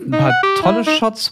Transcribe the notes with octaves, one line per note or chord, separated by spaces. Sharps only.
D#4
F#5
G4
E4
D#4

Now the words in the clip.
ein paar tolle Shots